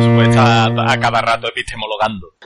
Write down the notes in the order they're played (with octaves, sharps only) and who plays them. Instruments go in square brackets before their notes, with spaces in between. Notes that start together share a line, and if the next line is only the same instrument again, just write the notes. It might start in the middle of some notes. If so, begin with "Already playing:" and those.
Already playing: [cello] A#2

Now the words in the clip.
se puede estar a cada rato epistemologando.